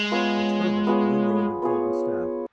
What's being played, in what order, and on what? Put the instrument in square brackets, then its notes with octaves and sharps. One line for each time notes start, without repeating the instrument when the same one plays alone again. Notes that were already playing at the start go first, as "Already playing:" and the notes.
Already playing: [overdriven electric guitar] G#3
[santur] B3 F4 G#4 C#5
B3 F4 G#4 C#5
B3 F4 G#4 C#5